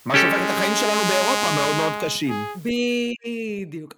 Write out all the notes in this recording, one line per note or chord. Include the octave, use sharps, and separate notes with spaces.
G#3 C#4 G4 A4
G#4